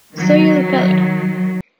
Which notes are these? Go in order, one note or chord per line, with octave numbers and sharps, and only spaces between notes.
D#3 F#3